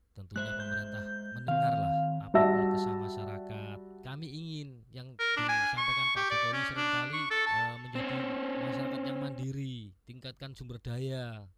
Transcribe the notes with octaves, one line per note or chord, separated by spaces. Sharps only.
G#3 C5 E5 F#6
G6
D#3 C4 F5
G3 F#4 E5 A5 E6 A#6
A#4
D4
G#5
C#6
G4
D5
C#4
D4
C#6
A4
A5
C4 C#4